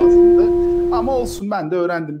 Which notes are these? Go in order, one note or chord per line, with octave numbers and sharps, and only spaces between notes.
F4